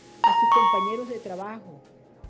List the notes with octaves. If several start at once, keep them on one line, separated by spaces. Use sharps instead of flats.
A#5
C#6